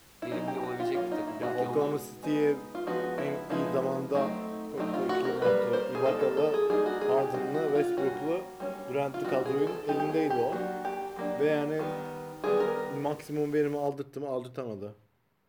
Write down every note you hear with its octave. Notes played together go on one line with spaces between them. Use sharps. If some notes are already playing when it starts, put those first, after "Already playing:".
E4
F#3 A#3 C#4 D#4
G4
F#4
F4
F#3 A#3 C#4 F4
D#4
E4
F#4
G#3 B3 D#4
G#3 B3 D#4
F4
F3 G#3 B3 D#4 F#4
E4
F3 G#3 B3 D#4 E4
F#3 A3 C4 D#4
F#3 A3 C4 D#4
F4
F#4
A#4
G3 A#3 D#4 B4
C5
G#4
G3 A#3 D#4 A4
A4
A4
G#4
G3 A#3 D#4 G#4
F#4
G#4
G4
G3 A#3 D#4 F#4
F#4
F4
G3 A#3 C#4 F#4
G3 A#3 C#4
F4
G3 B3 D#4 F#4
G#4
A4
G3 B3 D#4 G4
G4
G#4
G4
F#3 A#3 D4 F#4
G4
F#3 A#3 D4
D#3 G3 B3
D#3 G3 B3 G#4
A#4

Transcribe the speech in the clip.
verimli olabilecek bir takım Ya var ki Oklahoma onu- City'ye en iyi zamanda ko- koçluğunu yaptı. Ibaka'lı, Harden'lı, Westbrook'lu, Durant'li kadroyun elindeydi o. Ve yani maksimum verimi aldırttı mı aldırtamadı.